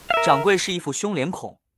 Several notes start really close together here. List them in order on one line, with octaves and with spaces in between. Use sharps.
F5 E5 A#4